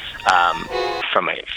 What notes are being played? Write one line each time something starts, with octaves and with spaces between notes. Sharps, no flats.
A#5 A6
F4 F#4 G#4 B4 C5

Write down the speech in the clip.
um, from my